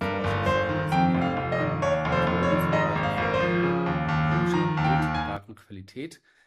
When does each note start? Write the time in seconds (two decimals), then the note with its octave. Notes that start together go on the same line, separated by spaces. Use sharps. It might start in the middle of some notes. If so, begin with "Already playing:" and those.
0.01 G2 A#4
0.24 G1
0.46 G1 C5
0.69 D#3
0.92 F2 G5
1.15 F1
1.21 F5
1.37 F1
1.52 D#5
1.59 D#3
1.82 D#2 C#5
2.05 F1
2.12 C5
2.27 F1
2.43 C#5
2.50 D#3
2.72 G#2 D#5
2.95 G#1
3.03 F5
3.18 G#1 A#4
3.34 C5
3.40 F3
3.63 C#3
3.86 D#2
4.08 D#2
4.31 F3
4.53 D#3 A#5
4.77 D#2
4.84 G5
4.99 D#3
5.15 G#5